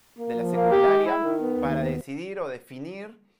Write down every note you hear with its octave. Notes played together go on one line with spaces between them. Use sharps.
A#3
F3
A#3
G4
G#3
E4
D#3
B3
D#2
B3